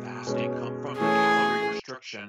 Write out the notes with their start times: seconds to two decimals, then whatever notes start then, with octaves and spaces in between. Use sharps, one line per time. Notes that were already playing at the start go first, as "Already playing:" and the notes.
Already playing: B2 G#3
0.27 B2 G#3 C#4
0.99 E3 A3 C#4 G#4